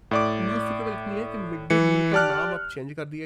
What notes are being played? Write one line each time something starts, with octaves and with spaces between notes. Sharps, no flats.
A2 D5 D6
E3 C#7
G4 D5 A5 F6 F#6